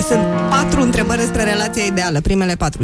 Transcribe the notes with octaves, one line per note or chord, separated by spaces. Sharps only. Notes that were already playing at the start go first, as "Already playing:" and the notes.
Already playing: D#4
F3
A2
F3
G2
A#3
F4
A#3
F4
F4